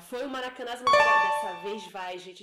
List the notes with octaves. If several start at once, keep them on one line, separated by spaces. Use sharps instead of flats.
C#6
D5
A5